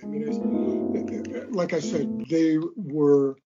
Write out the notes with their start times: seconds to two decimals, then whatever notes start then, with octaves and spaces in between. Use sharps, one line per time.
0.02 G#3
0.15 A3
0.28 G#3 A#3
0.41 A3 B3
0.53 D#4 F4
0.62 G4
0.66 E4 F#4
0.80 B3 C#4
1.82 A3 B3
2.01 A3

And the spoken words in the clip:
I mean, it's Eh, eh, eh, like I said, they were